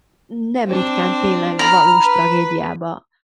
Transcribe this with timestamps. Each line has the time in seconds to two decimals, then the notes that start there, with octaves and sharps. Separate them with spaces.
0.67 C4 D4
1.59 A#5 B5 F6
2.04 B4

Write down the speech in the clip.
nem ritkán tényleg valós tragédiába